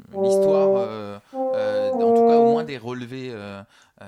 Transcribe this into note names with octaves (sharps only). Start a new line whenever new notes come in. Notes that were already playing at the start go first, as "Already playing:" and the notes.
G3
C4
A#3